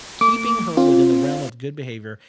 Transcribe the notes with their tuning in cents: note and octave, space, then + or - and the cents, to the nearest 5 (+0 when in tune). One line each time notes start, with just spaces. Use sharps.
A3 +45 D6 -20
C4 +40 F4 +0